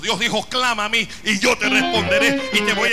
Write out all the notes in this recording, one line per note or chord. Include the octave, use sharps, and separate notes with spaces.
C4
F4
F2
C#5
C#4
C5
G#3
G3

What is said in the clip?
Dios dijo, clama a mí y yo te responderé y te voy